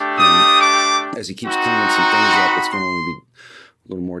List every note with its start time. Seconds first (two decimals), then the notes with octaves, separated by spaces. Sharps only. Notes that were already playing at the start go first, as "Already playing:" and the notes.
Already playing: A3 D4 G4
0.17 D#6
0.60 D6
1.46 C4 D#4 F#4
1.87 A#5
2.30 B5
2.73 C6